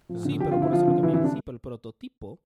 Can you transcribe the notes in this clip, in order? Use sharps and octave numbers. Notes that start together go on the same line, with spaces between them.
F3
D3
F3 G4
F4
D3
E4
F3 F4
D3
E3 E4
E3 E4
C3
D4